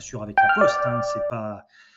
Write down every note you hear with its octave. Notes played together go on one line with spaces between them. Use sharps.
G5
F6
D5